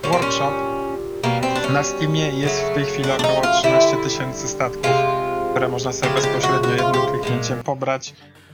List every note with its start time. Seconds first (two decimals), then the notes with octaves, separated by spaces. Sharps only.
0.03 A#2 G3 C#4
0.12 C4
0.22 C#4
1.23 B2 G3 A#3
1.43 C4
1.56 D4
1.64 C#4
2.43 C#3 F#3 A3
3.03 D4
3.19 D4
3.24 D#4
3.43 F4
3.63 D3 G3 E4
4.83 C3 E3 G#3 F4
6.03 C#3 F3 G#3 G4
6.17 G#4
6.23 G4
6.43 F#4
6.63 F#4
6.78 F4
6.94 G4
7.23 A#2 F3 G#3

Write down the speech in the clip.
workshop. Na Steamie jest w tej chwili około 13 tysięcy statków, które można sobie bezpośrednio jednym kliknięciem pobrać